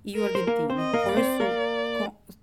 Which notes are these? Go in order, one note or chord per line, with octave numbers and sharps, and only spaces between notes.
A#4
C5
A#3 A#4
C4 C5
D#5
A#3 A#4
D5
C4 C5
A#3 A#4